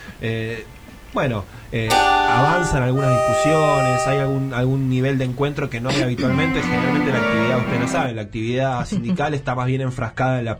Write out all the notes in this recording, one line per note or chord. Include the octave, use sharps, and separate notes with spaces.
D4 G4 G#4 F#5
G4 D#5
F#2 C4
F3 B3 D4
E3 G3 A3 A#4 C#5 D5
B2 E3 G3 C4